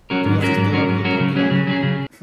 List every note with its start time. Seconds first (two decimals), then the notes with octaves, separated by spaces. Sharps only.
0.10 F#3 C#4 F#4 A#4
0.25 G#2
0.41 F#3 C#4 F#4 A#4
0.57 G#2
0.73 F#3 C#4 F#4 A#4
0.89 G#2
1.04 F#3 C#4 F#4 A#4
1.20 C#3
1.36 F#3 C#4 G#4
1.51 C#3
1.67 F#3 C#4 G#4
1.83 C#3